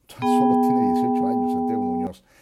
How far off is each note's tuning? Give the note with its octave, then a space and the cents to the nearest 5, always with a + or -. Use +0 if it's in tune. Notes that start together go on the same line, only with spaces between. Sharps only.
B3 +0 G#4 +0 G5 +0